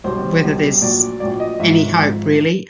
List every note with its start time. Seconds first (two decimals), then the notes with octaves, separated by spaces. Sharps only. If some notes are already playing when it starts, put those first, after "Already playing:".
0.04 B1 B2 G3 C5
0.43 B1 B2 G3
0.82 A#1 A#2 F#3 D5
1.20 A#1 A#2 F#3 D5
1.40 D#5
1.59 G#1 G#2 F3 E5
1.97 G#1 G#2 F3